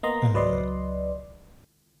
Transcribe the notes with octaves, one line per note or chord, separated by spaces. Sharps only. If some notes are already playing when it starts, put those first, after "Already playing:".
A#3 B3 D#5 A#5 C6
C#2 F#3 B4 D5 D#5 C6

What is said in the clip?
Äh,